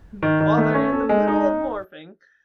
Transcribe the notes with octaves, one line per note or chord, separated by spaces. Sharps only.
D#3
D#3
A3
C#4
A4
G#3
D#4